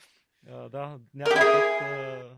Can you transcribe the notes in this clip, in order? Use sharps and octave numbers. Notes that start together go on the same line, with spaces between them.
A#4
G4
E4
G#4